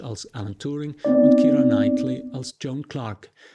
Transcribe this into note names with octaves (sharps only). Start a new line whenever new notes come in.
B3 C4 D#4 D5